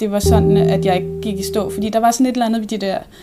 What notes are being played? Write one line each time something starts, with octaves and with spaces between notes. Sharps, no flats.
E2 G4